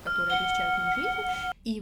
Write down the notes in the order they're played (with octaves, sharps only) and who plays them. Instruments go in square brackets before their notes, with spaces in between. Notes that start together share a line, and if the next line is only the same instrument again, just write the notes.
[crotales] F6
[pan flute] F#5 [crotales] G7